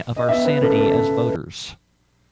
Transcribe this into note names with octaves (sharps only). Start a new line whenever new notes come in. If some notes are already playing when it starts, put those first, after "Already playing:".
D#5
B3 E5
B4
C#3 A4
A4
C#3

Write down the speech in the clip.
of our sanity as voters.